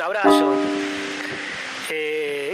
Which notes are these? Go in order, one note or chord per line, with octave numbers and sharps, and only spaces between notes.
D4 G4 D#5 F5 B5 D#6